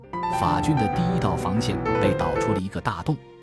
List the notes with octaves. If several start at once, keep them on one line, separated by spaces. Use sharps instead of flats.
F3 B5
A5
E1 G5
D3 A5
D2
B3 G5
B1
G3
B2
B3
B1
E3
A2 A4
B4
G1 C5
G1 B4
E3 A4